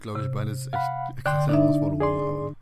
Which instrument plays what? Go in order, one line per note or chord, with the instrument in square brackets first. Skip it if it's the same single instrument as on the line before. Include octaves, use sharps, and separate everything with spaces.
[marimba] C3
[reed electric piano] F5 F#5 B5
[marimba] D3 [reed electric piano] D5 G5 C6
[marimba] D4 D#4 E5 [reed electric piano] D5
[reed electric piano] G#4 D5 C6